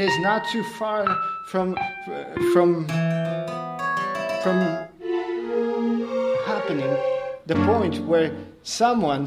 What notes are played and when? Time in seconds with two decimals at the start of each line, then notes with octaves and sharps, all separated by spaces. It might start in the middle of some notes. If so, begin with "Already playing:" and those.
0.08 A#5
1.07 E6
1.77 G5
2.37 F4
2.89 E3
3.10 G5
3.25 F3
3.47 B3
3.79 C#5
3.97 G3
4.15 E4
4.29 E4
4.43 G#4
4.61 F5
4.98 F4 F#4 A4 A5 B5
5.34 A#3 G#4 A#4
5.95 C5 A#5 C#6 D6 F6
6.37 G4 A#4 C#5 A5 C#6 F6
6.74 C5 C#5 G5
7.54 F#2 A#3 C#4 D4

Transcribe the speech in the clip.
is not too far from, from, from happening the point where someone